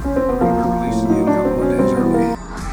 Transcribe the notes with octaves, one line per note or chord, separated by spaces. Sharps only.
C#4
C4
B3
F3 A#3
F3
A2
E4
F#3 D#4
D4
F#3
C4
B2
C#4
G2 C4
B3
E3
A#3